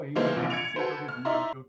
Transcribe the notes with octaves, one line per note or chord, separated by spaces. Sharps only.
E3 G3 A3 A#3 D#4 C5
A#1 C3 F3
G#6 C#7 D7 F7
F#4 A4 B4 C5
F6
D#4 E4 D5 E5 A#5 C6